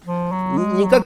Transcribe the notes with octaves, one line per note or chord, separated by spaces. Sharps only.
F3
F#3
G#3
F#3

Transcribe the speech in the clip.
не как